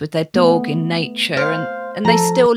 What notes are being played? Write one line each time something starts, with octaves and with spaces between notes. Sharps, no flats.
A3 B3
C5 F5
F3 A4 A#5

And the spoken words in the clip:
with their dog in nature and and they still